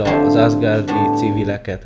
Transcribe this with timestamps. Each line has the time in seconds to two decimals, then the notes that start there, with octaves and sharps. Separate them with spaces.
0.05 D3 F3 C4 E4 G4
0.88 A2 G3 B3 D4